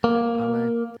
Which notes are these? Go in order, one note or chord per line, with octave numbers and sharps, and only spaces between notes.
A#3